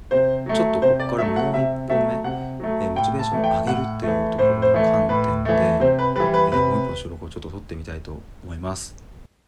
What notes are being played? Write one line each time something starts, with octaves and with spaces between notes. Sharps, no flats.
C3 C5
F#3 A3
C3 C5
D5
F#3 A3 E5
F#5
C3 E5
F#3 A3 E5
C3 F#5
F#3 A3
A2 G5
A5
E3 A3
G5
A2 F#5
E3 A3
A2 C5
C5
E3 A3
A2 B4
E3 A3
C3 C5
B4
E3 G3 B4
B4
C3 B4